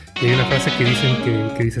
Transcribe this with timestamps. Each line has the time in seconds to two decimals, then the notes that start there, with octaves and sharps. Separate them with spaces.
0.16 F#2 F#3 F#4
0.28 D#4
0.34 F4
0.51 C#4
0.68 B3
0.86 G#2 G#3 A#3
1.20 C#3 C#4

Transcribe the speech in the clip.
y hay una frase que dicen que, dice